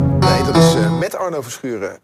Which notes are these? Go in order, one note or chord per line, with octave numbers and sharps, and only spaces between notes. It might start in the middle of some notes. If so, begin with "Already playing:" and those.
Already playing: F#1 E2 C#3
F#3
E3